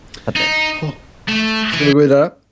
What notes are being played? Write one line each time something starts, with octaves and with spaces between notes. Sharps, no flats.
D#4
A3
E3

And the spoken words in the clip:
Att, Ska vi gå vidare?